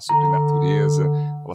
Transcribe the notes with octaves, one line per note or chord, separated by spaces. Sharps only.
D3 A#5